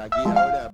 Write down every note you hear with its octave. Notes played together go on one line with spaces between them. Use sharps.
E5
F3 G#3
F5